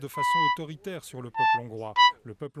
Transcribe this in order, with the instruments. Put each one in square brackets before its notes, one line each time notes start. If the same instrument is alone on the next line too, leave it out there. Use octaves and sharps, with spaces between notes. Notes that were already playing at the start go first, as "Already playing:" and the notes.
[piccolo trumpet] B5
A5
B5